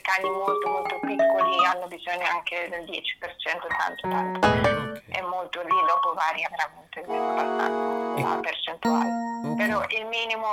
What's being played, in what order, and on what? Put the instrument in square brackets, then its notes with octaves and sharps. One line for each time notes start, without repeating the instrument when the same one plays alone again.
[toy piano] G4
G#4
G#5
G5
C#4
E5
C#6
D#6
[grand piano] A#6
F#3
[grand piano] E1 A2 F#6 [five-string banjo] E3 G#4 D#5
[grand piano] A3 G6 C#7 [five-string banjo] D5
[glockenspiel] C#6
[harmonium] A#3 E4 F#4 G#4 F#5
[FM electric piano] A#3 F5 A#5